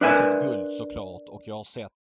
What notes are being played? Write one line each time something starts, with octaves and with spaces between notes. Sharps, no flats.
D4 A#4 B4 E5 G#5